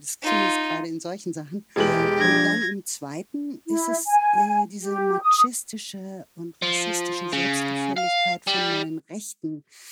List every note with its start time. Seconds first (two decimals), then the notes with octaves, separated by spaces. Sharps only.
0.23 D#4 F4
1.76 E1 A#2 E3 G#3 G4 F#7
2.19 F3 D4 G#6 A#6
3.67 E4
4.07 G#5
4.80 G4
5.22 D#6
6.62 F3
7.33 C#3
7.96 F5
8.47 G3